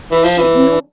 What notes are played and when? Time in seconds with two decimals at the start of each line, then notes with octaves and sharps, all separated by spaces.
0.11 E3
0.23 F3
0.38 E3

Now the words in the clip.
și nu